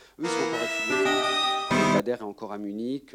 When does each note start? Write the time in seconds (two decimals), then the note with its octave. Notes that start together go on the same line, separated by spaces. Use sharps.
0.24 E3 A#3 B3
0.53 E5
0.90 D4 G4
1.05 D#5 G5
1.22 G4 D#6
1.70 D#3 G3 B3 E4 C5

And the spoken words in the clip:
Eux, ils sont encore étudiants. Et Bader est encore à Munich.